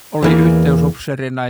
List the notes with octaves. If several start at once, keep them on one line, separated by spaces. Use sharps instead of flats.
E2 E3 A#3